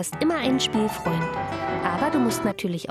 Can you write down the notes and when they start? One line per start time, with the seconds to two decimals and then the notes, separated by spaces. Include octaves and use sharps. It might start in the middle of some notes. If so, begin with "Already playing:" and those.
0.12 E2
0.43 D3 F#3 A3
0.74 C2 A5
0.89 A5
1.05 C3 E3 G3 B4
1.21 B4
1.36 G1 G4
1.52 E4
1.61 G4
1.67 F#2 E3 F#4
1.82 G4
1.98 E1 E4
2.13 F#4
2.29 C3 E4